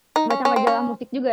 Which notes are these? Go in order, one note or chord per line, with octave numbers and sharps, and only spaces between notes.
D#4
C#4
C#4
C4
C#4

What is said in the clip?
baca majalah musik juga